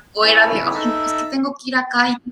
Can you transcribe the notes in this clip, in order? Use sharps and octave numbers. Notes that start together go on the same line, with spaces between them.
C#4 E4 G#4 B4
D#4 A4 E5